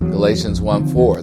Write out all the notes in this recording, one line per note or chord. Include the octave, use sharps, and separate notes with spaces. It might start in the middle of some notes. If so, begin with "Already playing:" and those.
E2 F#3
A#1 F2
D3 D#3 F3 C4
D#2 E3